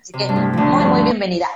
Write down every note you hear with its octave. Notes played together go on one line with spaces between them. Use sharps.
C3
G2
A2
D2 D3 F3
G2